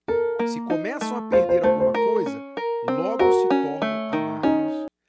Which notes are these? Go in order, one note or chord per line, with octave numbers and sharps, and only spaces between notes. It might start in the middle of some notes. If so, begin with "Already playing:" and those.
A4 A#4
A#3
D#4
A3
F4 C5
C5
A3 C5
C5
A#4
C#4
A#4
C4
F#4 A#4
C#4
A3
D#3
C#4 D#4